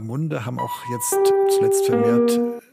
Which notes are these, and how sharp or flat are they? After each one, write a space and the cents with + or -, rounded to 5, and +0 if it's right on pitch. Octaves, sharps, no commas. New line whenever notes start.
B5 -20
G4 +0
A#3 +30